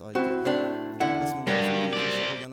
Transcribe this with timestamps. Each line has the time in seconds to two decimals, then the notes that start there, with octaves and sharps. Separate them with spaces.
0.15 C4 E4 F#4
0.45 A2 C4 D4
1.00 E2 D3 E4 F#5
1.47 G2 F#3 G3 A#3
1.93 C4 D5